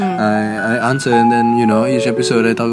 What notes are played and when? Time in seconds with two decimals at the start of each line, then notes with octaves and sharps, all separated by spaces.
0.02 F#5
0.36 G5
0.58 F#6
1.12 G#5
1.72 C#5
1.93 A4
2.17 F#4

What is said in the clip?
I I answer and then you know each episode I talk